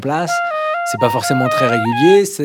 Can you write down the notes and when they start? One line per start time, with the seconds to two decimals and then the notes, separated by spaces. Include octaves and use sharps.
0.27 F5
0.51 D#5
0.74 F5
0.98 A#5
1.22 F5
1.46 D#5
1.69 F5
1.85 A#5
1.93 G#5